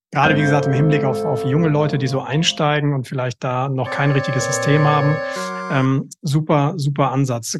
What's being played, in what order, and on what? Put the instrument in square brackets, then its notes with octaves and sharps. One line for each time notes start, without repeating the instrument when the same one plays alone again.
[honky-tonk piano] G#1 G6 [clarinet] A4
[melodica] C4 D5 [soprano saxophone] C#5
[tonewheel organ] A#2 A#4 B4
[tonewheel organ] F#3 F#5 [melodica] A#4 C6 D6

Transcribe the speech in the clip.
gerade wie gesagt im Hinblick auf, auf junge Leute, die so einsteigen und vielleicht da noch kein richtiges System haben. Ähm, super, super Ansatz.